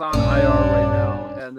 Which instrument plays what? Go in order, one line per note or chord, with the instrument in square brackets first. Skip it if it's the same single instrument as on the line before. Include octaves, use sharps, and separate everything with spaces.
[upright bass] A#1 [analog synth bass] G2 [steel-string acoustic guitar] C#4 [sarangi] D4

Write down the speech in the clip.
on IR right now, and